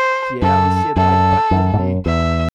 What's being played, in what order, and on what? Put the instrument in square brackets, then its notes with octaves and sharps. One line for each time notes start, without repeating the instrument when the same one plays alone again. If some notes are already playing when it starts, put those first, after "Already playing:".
Already playing: [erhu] C5
[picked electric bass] F#2 [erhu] A4
[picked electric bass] F#2 [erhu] A4
[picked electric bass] F#2
G#2
F#2
[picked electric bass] E2 [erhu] E5